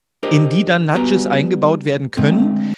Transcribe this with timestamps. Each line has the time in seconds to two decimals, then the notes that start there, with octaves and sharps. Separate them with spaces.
0.23 D4 G4 A#4 C5 D#5
0.94 G3 B3 F#4 B4 G#5 A#5
2.17 D3 G#3 A3 C4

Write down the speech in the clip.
in die dann Nudges eingebaut werden können,